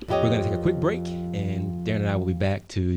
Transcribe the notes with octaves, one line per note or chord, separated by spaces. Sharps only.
F2 F3 E4 G4 C#5 D#5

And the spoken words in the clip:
We're going to take a quick break, and Darren and I will be back to